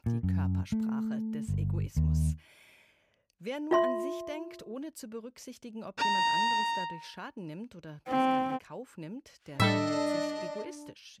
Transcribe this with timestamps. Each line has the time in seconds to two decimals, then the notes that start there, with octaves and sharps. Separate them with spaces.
0.06 A#2
0.23 F#2
0.72 A3
1.48 G1
1.97 D#2
3.71 F4 E5 C6
5.98 A#5
8.08 C4
9.60 A2 G3 D4 A4 D#5 E5